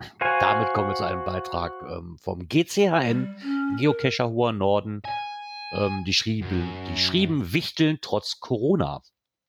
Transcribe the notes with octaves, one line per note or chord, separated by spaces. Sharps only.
F#4 C5 F5 F#5 G#5
G3
C#4
A#4
G#5
F#2